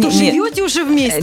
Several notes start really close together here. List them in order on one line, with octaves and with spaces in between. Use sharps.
G5 D#4 D4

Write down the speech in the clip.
не- не- живете уже вместе?